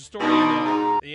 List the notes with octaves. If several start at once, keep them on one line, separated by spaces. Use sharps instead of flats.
B2 D4 D#4 C6
G#2 A#5